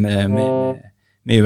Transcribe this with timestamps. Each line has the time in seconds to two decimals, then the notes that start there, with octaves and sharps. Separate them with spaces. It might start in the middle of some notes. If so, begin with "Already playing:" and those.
0.15 G#2
0.20 G2
0.25 C3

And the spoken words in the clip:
med, med, med